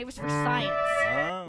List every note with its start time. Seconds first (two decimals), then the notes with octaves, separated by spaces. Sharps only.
0.19 D3
0.63 D5 E5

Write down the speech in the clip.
It was for science, Oh.